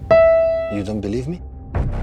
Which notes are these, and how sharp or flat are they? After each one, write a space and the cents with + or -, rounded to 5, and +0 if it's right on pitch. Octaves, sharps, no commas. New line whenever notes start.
E5 -10